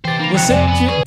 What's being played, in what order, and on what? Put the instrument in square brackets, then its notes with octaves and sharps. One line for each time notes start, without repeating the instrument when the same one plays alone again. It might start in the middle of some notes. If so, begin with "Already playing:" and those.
[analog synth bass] E3 [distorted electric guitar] G4 C5 [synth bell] G5 A6
[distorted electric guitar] A#3 [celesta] D#4 B5 F7
[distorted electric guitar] F2 C3 [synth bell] F3 F#6 [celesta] G5 C#7
[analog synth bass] F2 [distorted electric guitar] C3 [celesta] D5 G#5
[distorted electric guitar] B3
[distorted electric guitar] G#4 [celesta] B4 D#6 [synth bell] C#6 G#6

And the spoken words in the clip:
Você,